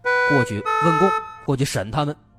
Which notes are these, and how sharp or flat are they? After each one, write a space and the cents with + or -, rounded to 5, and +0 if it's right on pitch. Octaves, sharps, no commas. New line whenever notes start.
B4 +0 F#5 +40
A4 +0 D#6 +40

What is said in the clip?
过去问供，过去审他们，